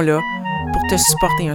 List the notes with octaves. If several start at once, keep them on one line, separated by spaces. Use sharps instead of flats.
A#3
B5
F#3
D#3 A#5
E2
G#5
E2
A#5
D#3 G#5
A#5
D#3
A#5
D#3 B5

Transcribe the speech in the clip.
là pour te supporter. Un